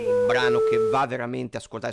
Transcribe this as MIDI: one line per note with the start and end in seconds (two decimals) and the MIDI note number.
0.05 0.39 71
0.41 0.93 69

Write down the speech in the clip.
Mm, brano che va veramente ascoltato.